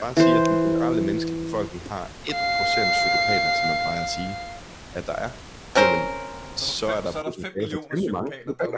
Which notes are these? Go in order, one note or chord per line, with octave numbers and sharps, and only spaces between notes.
E3 C5
F5 C7
C4 C#4 A#4 C5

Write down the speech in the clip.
bare sige, at den generelle menneskelige befolkning har 1% psykopater, som man plejer at sige, at der er. Jamen, så, Så er der, fem, så er der 5 potentiale for millioner temmelig mange psykopater